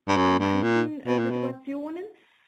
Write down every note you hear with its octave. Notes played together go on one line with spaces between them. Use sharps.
G2
F#2
G2
A#2
B2
A#2
B2